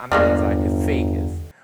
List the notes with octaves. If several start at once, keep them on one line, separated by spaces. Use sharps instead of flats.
G1 E2 G3 G#3 A#3